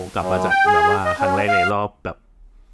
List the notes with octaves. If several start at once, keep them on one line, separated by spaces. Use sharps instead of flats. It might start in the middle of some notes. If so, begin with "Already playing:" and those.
F#2
G5
G#4
D#5
C#4
F5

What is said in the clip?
กลับมาจัดแบบว่าครั้งแรกในรอบแบบ